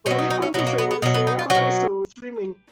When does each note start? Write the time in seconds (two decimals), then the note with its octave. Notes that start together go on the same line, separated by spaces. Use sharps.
0.06 B2 F#3 C#4
0.19 D#4
0.30 D#4
0.42 C#4
0.54 F#3 B3
0.59 B2
0.67 A#3
0.78 B3
0.91 B3
1.02 B2 F#3 A#3
1.14 B3
1.27 D#4
1.39 F4
1.50 F#3 F#4
1.55 B2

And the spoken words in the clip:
O sea, ya cuando se, se abre su streaming,